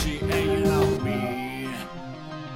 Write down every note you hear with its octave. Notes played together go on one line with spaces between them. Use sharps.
G1 D#2 G3 D#4 G4
F#1 D2
A2 G#3 F#4 D#5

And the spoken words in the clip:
You know me